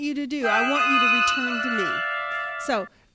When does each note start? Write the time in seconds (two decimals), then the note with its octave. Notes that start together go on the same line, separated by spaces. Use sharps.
0.44 G#4 E5 G5 E6 F#6
0.73 F4 D#6
1.48 D5 E5 F5